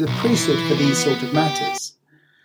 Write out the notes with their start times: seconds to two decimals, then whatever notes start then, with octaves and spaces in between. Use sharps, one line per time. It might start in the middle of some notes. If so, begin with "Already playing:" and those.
0.06 B1
0.33 E3
0.78 B3
1.35 G4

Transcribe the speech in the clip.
the priesthood for these sort of matters.